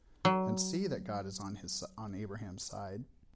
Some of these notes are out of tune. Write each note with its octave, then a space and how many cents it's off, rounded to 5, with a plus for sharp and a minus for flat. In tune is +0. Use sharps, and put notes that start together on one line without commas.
F#3 +25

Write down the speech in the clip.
and see that God is on his on Abraham's side.